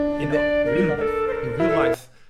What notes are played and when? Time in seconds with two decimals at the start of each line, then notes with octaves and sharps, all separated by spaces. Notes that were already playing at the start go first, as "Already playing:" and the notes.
Already playing: D4
0.34 D5
0.66 A#4
0.97 A#4
1.01 A4
1.27 C5
1.32 A#4
1.60 E4 A#4
1.68 A4
1.79 A#4